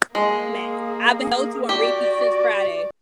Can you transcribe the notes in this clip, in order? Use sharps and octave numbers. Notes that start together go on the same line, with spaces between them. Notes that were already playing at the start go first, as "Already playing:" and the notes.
G#3 A#3 G#4
F#4 G4 D5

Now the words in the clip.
man, I've been those two on repeat since Friday.